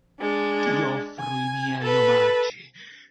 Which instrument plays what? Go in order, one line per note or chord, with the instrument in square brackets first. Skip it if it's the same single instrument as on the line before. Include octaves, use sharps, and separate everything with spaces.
[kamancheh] G#3 D4
G#5
A4 B4